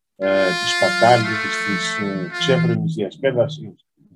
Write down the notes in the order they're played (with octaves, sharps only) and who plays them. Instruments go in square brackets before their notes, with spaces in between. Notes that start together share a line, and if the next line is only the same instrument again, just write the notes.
[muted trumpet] F4
A3
F4